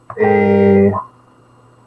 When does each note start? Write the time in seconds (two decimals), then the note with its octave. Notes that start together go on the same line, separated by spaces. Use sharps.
0.20 A4 A#4 G5